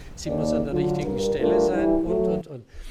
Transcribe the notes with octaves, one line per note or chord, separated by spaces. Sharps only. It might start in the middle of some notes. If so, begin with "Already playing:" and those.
D#2 D5
D3 F#3 F4
G2 A#4
G3 A3 D4 F4 A4 A#4
E3 G3
F#3 A3